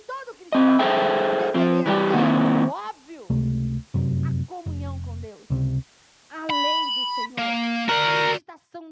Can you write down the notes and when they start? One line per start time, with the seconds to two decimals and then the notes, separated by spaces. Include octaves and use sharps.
0.52 C4 D#5
0.79 G#4 A4 C5 E5 G5
1.54 F3 C4
1.86 E3 G3 D#4 G4
2.13 D#3 A#3 C4 E4
3.30 C#2 C3 A3
3.94 F1 F#2 C3
4.66 F1
5.50 C#2 C3
6.50 B5
7.38 A#3
7.89 F#4 A#4 D5